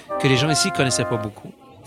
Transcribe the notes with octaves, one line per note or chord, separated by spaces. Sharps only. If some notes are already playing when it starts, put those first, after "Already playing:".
C4 D#4 G4 D5
C4 F4 F5
C4 F4 D#5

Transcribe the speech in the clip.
que les gens ici connaissaient pas beaucoup.